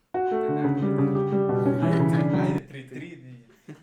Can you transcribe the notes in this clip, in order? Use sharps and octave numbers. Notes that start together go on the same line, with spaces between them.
F#4
A3
D3
C#3
G3
C#3
G4
G3
B2
C#4
E3
C#3
D4
F#3